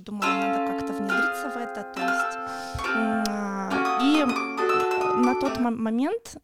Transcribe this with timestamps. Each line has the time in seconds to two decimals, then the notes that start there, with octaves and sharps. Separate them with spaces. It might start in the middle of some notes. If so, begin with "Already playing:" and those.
0.22 C#4 F4 A4 E6
1.09 C4 F4 G#4 F6
1.96 C4 F4 A4 E6
2.08 F6
2.19 E6
2.78 C#6
2.84 C4 F4 A4 D6
3.70 A#3 C#4 F#4 A4 D6
3.85 D#6
4.00 E6
4.14 D#6
4.29 D#6
4.36 D6
4.57 D4 F#4 A4 D#6
4.69 E6
4.80 E6
4.91 E6
5.01 D#6
5.23 D6
5.45 A3 C4 D6